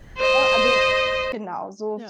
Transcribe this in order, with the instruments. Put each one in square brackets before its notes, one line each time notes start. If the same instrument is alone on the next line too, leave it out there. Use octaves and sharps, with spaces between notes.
[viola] C5 D#5